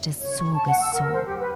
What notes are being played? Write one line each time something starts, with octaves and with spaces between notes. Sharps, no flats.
C#5
C#6
A5
F#5
E6
A#4
C5
G4
B4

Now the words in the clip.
des Zuges zu,